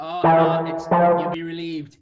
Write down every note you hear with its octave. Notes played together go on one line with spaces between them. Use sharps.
E3
F3